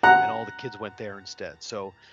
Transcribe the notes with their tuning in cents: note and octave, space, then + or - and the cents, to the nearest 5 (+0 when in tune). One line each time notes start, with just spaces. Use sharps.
F#5 +0 A#5 +0